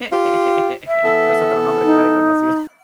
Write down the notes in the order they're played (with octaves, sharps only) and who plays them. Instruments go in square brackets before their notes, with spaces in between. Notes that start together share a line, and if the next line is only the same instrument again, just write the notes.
[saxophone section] F4 G4
[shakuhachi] E5
[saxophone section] E3 B3 A4
[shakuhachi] D#4